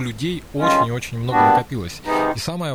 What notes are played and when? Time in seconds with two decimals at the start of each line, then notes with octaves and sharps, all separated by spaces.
0.56 G2 D#3 G#3 C#4 F4
1.31 A#2 G3 B3 D4 F#4
2.05 C3 D#3 G#3 B3 D#4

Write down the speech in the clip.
людей очень и очень много накопилось. И самое